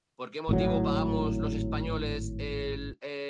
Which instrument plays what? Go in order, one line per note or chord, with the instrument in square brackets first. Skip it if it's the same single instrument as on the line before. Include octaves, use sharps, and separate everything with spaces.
[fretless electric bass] G#1 A2 F#3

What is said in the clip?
¿Por qué motivo pagamos los españoles el,